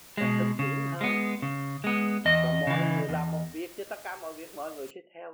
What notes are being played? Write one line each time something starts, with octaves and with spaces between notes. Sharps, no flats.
B2 G#3
C#3
G#3 B3
C#3
G#3 B3
E2 D#5
C#3 E3
E2